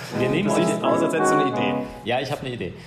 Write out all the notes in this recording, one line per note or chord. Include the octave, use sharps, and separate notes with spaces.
E2 B2 G#3
D#3 G#3 C#4 E4
B2 G#3 C#4 E4
D#3 G#3 C#4 F#4
C#3 G#3 B3